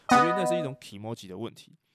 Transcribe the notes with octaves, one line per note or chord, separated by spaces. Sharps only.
B3 D#5